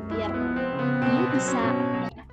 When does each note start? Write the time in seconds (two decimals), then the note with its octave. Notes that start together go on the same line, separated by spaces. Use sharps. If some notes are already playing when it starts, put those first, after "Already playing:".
Already playing: F#2
0.10 G#3 E4
0.34 B3
0.41 F3
0.56 C4
0.72 C#3
0.79 B3
1.02 B2 C4
1.17 B3
1.30 F#3 C4
1.48 C#4
1.63 B2
1.94 F#3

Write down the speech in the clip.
Biar dia bisa